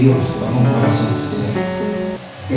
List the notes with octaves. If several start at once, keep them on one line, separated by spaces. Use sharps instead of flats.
E3 F#4
E3
G#3
E3
A2
C#3
D3 D4
F#4
G#3
F#3 F#4
G#3
F#3